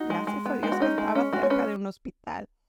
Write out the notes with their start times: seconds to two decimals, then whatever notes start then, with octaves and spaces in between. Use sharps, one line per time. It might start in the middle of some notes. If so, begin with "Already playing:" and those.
Already playing: D#4 F#4
0.10 G#3
0.27 G#3
0.46 B3
0.63 G#3 D#4
0.72 F#4
0.80 C#4 D#4
0.98 G#3
1.15 C#4
1.33 G#3 F#4
1.43 C#5
1.50 C#4 B4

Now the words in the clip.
Gracias a Dios que estaba cerca de un hospital.